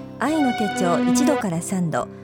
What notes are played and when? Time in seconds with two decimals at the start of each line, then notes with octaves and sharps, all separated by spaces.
0.20 F#5
0.66 B3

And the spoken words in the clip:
愛の手帳1度から3度